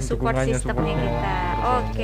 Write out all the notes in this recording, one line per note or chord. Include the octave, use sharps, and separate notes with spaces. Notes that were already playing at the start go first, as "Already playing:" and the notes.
D#3 D4 F4 G#4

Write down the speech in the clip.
support sistemnya kita. Oke